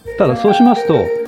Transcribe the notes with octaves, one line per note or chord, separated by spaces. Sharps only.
A#4
A#3
G5
A#4
A#4